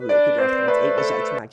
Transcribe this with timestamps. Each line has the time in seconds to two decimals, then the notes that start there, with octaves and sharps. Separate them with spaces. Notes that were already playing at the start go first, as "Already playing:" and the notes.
Already playing: B4
0.09 D4 D5
0.38 C4 C5
0.68 A3 B4
0.98 A4